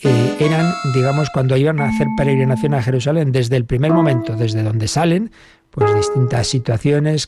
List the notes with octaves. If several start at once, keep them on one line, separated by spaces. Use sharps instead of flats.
G#3 B3 D4
E4 C#6
F5 E6
A3
E4
G#4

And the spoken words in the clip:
eh, eran, digamos, cuando iban a hacer peregrinación a Jerusalén, desde el primer momento, desde donde salen, pues distintas situaciones